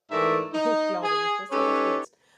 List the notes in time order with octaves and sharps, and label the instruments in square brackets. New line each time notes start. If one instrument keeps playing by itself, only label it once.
[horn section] G#2 E3 A3 A#4 D5 E5
D#4
G#4
C#4 D#4 G4 A4 B4 C#5